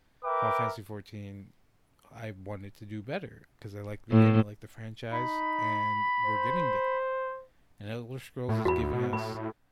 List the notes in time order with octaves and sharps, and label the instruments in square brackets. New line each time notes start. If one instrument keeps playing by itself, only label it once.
[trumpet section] A#4 B4 E5 G5 D6
[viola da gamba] A2
[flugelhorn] D#4 [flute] B5
[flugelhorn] C5
[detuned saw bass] A2
[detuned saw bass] E2 [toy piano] F#4 B5
[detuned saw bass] D2
B2
[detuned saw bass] A2 [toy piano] B5
[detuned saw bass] A2